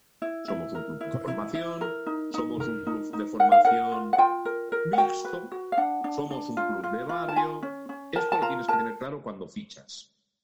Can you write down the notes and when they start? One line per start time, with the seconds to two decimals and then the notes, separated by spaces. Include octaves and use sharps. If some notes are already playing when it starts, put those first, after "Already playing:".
0.22 E4
0.48 E4
0.75 A#4
1.01 E4
1.28 E4
1.55 E4
1.81 A#4
2.07 D#4
2.34 D#4
2.60 A#4
2.87 D#4
3.13 D#4
3.39 A#4 F#5
3.52 F5
3.65 A#4 F#5
3.92 F4
4.13 F#5
4.18 F4 G5
4.45 A#4
4.72 A#4
4.93 F#5
4.98 F#4 G5
5.25 B4
5.52 F#4
5.72 F5
5.77 D4 F#5
6.04 D4
6.30 D4
6.57 F4
6.84 F4
7.09 F4
7.29 A5
7.36 F4 G#5
7.63 C#4
7.89 C#4
8.16 A#4 A5
8.32 A5
8.42 F4 A#5
8.68 A#4 A5